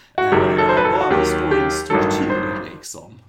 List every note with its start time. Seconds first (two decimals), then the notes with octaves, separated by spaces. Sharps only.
0.18 F#4
0.32 F#1 F#2 D#3 F#3 G4
0.58 A4
0.69 C5
0.77 B4
0.85 A4
1.01 F#4
1.10 D#2 D#3 F#3 G4
1.51 G4
1.90 A1 G2 D#3 F#3 A4
2.30 C5